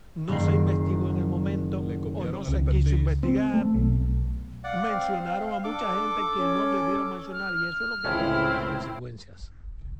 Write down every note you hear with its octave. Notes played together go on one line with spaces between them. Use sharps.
F#1 D#3 C7
C#2
C4
A3
B1
D5 F5 F#5
C4
D4 A4 D6
C#4
F6
C#2 A2 C4 C#4 E4